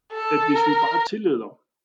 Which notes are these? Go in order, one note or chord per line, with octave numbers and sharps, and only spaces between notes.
A4
A#4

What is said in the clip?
at hvis vi bare tillader